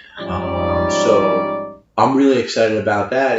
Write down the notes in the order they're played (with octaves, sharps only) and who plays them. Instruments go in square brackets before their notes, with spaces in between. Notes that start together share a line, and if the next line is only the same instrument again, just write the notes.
[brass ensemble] G#2 F3 G3 C#4 D#4 D5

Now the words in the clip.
Um, so I'm really excited about that.